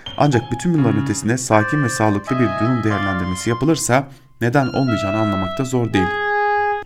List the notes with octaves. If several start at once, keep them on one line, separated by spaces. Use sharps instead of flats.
G7
G#5
C#3
C5 D5
D#5 E5 G#5
D5 F5 C6
C6
F6
E5
G#4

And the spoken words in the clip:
Ancak bütün bunların ötesinde sakin ve sağlıklı bir durum değerlendirmesi yapılırsa neden olmayacağını anlamakta zor değil.